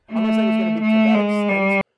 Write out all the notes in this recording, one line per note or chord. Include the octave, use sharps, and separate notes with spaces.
A3
A3
G#3
G3